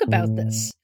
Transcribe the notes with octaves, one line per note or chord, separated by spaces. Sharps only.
A2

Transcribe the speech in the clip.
about this.